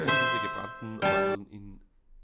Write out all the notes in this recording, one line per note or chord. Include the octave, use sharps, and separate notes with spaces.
C5 E5
G3 A5